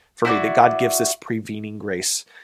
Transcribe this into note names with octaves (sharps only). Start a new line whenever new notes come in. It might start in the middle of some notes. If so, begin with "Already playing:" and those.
E4 F#4 C5 D5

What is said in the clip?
for me that God gives this prevening grace